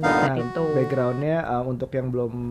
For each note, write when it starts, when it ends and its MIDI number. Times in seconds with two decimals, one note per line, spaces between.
0.03 0.26 43
0.03 0.26 46
0.03 0.26 50
0.03 0.26 59
0.03 0.26 63
0.03 0.26 77
0.38 1.22 66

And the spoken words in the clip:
lip tie Nah, itu. backgroundnya uh, untuk yang belum